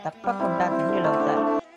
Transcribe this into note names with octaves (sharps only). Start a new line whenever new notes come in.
G3
C4 E4
G3
C4 E4
D3
A3 D4
D3
A3 D4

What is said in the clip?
తప్పకుండా ధన్యులవుతారు.